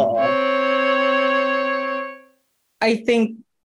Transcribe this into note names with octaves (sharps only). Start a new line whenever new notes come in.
C4 C#5